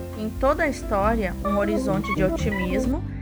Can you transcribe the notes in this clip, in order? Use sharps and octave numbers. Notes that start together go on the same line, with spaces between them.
D5
E4
C4
D#3
C#6
D#3
E4
D#2
B5
C4